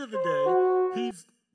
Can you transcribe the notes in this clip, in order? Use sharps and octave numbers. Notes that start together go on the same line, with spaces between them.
C5
F#4